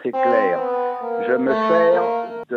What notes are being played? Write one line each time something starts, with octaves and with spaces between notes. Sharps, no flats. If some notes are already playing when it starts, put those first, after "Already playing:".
C4
B3
A#3
A3
A#3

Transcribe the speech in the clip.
est claire. Je me sers de